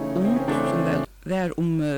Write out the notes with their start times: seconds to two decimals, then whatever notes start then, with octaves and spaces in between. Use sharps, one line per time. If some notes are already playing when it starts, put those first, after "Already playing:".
Already playing: C#3 E3 A3 C#4 D#4
0.25 C4
0.36 C#4
0.48 C#3 E3 A3 C4 D4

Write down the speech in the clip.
ung som vel var om